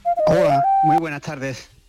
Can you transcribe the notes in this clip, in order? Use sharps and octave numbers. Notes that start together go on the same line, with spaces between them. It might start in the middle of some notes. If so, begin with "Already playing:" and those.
F5
F5
D#5
D5
F5
G5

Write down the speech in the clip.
Hola, muy buenas tardes.